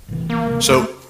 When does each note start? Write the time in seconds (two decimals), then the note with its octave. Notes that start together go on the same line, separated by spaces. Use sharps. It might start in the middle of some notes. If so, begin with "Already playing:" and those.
0.08 A1 C3 E3
0.30 A#3
0.47 D1 C3 G#3
0.70 F#2 A3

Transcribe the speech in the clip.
So,